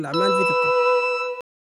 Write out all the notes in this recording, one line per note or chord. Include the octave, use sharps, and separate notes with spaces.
B4 E6